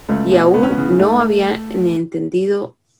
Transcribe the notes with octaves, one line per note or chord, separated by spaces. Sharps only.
C#2 A3
B2
C#2 B3
C#4
B3
C#3 E3
G#2 A3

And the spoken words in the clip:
y aún no habían entendido